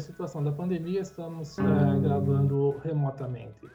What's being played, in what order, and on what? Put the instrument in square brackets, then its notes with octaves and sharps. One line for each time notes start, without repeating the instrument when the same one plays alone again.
[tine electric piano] G2 C#3 G3